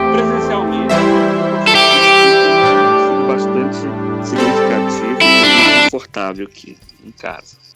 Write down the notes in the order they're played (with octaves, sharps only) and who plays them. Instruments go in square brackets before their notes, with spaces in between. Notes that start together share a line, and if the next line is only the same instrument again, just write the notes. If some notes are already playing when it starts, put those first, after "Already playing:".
Already playing: [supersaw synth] E2 A3 C4 [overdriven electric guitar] G4
[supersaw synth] E3 G3 E4 C5 E5
[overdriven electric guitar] A4
G4
[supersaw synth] A2 G3 D4
G3 C4 A4
[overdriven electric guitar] E4
D4
E4
D4